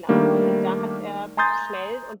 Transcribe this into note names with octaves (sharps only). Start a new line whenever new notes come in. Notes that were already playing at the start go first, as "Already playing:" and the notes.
D#3 G3 A3 A#3 D4
G#5 A#5 C6 D#6 G6 A6